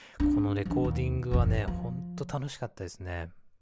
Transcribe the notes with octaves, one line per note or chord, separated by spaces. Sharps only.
C4 D4
F3 D4
D#2
F#1 E2
F3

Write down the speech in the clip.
このレコーディングはね、ほんと楽しかったですね。